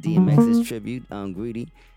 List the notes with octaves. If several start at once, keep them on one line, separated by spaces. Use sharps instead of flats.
E3
F#3
D3
A#3